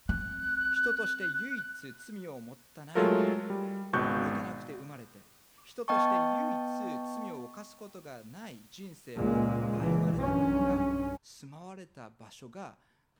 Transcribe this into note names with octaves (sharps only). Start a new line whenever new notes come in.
C4 F#6
F#3 G#3 A3 F4 A4 A#4
G3
G#1 C#2 B2 C#6 F#6 G6
B3 D#5 G5 A5 C#6
C#2 A#2 G#3 A#3
C#2 E3
B1 G2 C#4